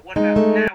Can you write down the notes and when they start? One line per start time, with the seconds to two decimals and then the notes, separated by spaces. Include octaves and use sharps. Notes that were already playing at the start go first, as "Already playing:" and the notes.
0.16 G#3 D#4
0.36 A3